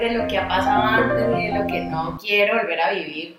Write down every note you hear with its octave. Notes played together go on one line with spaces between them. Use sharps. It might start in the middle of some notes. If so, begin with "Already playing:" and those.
F2 D#5
F2
F2
G5
B2 F5
B2 C5
B2 D5
D#5
F3 F5
F2 G5
F2 F5
D#3 G5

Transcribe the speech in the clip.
de lo que ha pasado antes y de lo que no quiero volver a vivir